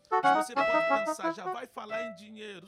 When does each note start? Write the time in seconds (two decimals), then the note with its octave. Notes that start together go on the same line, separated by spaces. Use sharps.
0.12 F#4 A4
0.23 C#4 F#5
0.34 D#4
0.56 C#4 E5
0.73 D#4
0.90 C#4
1.07 D#4
1.23 E4
1.46 F#4
1.90 E5